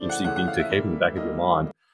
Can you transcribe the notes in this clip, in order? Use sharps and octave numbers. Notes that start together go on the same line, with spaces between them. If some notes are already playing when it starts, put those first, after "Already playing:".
Already playing: C#3 E3 A3 C5 D5
F#5
C#3 E3 A3 F#5
F#5
F5
E5
D3 G3 A#3
D3 G3 A#3 D#5